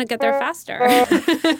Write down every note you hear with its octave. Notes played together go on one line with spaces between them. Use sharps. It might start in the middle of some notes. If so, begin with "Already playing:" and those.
C#4
B3